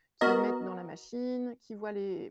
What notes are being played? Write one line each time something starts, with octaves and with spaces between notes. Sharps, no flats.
B3 F#4 A#4 D#5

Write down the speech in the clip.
qu'ils mettent dans la machine, qu'ils voient les.